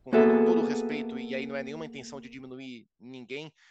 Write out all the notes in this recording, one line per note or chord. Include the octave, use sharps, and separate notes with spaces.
A#3 B3 F#4 G#4 A4 E5